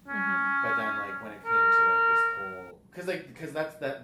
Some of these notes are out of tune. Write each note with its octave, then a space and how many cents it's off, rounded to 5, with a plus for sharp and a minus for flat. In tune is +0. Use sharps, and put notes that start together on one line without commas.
C#4 +5
A#4 -20